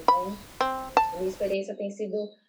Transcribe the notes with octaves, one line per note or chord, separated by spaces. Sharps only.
B5
C4
A5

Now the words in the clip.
Então, a minha experiência tem sido